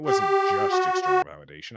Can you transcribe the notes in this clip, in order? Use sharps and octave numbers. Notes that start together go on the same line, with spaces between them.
G4
F#4
F#4